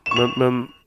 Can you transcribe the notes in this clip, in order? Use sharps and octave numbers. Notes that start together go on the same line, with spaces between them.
E7
C#6
F7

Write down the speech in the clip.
Men, men